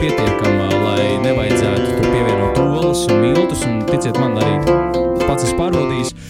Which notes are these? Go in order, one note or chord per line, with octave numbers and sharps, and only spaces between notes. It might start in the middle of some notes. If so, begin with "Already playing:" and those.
Already playing: F3 G4 B4
F4 A4
D4
E4 G4
C4 D4 F4
G3 D4 F4
C3
C3
B2 D4 F4
B2
B2 D4 F4
G3
F3
F3
C4 D4 F4
C4 E4
D4
F3
B3 D4
D3 E4
F3 E4
C4
F3 A4 C5
C4
C3